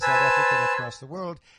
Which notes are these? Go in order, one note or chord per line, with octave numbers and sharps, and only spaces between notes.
B4 C5 G#5 A5 E6